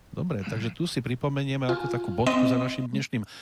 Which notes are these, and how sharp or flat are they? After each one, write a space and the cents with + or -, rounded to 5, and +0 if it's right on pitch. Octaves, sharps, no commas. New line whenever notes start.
F4 +0 G#5 +0
C4 -20 D#5 +0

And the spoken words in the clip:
Dobre, takže tu si pripomenieme ako takú bodku za našim dnešným